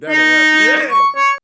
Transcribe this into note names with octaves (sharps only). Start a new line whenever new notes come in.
D#4
C#6
C#5